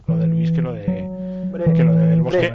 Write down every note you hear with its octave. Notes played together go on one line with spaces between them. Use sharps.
E3
F#3
E3